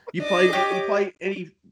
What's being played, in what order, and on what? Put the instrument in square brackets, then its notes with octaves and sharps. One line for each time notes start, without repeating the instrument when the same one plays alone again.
[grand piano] D4 [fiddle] D#5 D6
[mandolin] G4 [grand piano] C#5